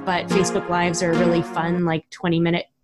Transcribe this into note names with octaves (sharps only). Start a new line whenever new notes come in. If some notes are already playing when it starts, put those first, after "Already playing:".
Already playing: G#2 F3 C#4
F3 A#3 F4 G#4
F#3 A#3 F4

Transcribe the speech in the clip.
But Facebook Lives are really fun, like 20 minute